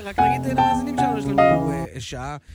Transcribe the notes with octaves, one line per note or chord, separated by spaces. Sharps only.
F1 F#5 G#5
E2
G5 A5
E2
C#3 F#5 G#5
C#3
D#5 F5
E3